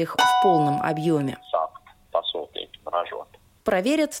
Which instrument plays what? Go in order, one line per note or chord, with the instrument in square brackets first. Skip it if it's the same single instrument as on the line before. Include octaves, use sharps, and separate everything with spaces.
[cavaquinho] F#5 B5